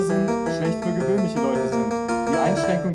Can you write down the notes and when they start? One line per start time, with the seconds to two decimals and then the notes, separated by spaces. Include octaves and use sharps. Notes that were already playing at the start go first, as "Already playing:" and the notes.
Already playing: G4
0.10 E3
0.28 A#3
0.46 E3
0.65 A3
0.82 A3
1.00 C3
1.18 A3
1.37 A#3
1.55 C3
1.72 A#3
1.91 A#3
2.09 A#3 F4
2.27 A#3
2.33 E4
2.45 D3
2.57 E4
2.63 D3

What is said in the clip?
sind, schlecht für gewöhnliche Leute sind, wie Einschränkung